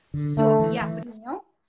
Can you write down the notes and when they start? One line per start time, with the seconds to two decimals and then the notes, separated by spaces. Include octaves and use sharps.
0.14 D3
0.37 D3 A3
0.60 E3
0.81 E3